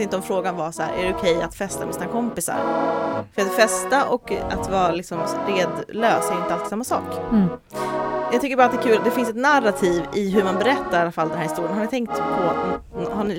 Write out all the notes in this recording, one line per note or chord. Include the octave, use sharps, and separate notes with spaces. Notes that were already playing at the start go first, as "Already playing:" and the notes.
Already playing: D#2 D#3 A#3
A#2 A#3 E4
D#2 C#3 E3
G#2 E3 A#3 C#4 E4
F#3 B3 F#4 C#5
F#2 D#3 F#3 A#3
F#2 C#3 G#3 B3 E4
E3 G#3 B3 E4 G#4
F#2 E3 B3
C#3 G#3 B3 D#4 F#4
B2 F#3 A#3 E4 B4
C#3 F#3 C#4
A#2 G#3 C#4 F#4
D#3 A#3 D#4
E2 D#3 A#3 C#4 G#4
F#2 D#3 A#3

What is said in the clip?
inte om frågan var så här, är det okej att festa med sina kompisar? Mm. För att festa och att vara liksom redlös är ju inte alltid samma sak. mm. Jag tycker bara att det är kul, det finns ett narrativ i hur man berättar i alla fall den här historien. Har ni tänkt på, har ni,